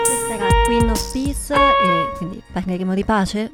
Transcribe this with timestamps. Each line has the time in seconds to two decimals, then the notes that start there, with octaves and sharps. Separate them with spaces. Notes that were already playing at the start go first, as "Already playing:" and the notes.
Already playing: A#4
0.42 A#4
1.54 C#5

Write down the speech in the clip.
Queen of Peace e quindi parleremo di pace?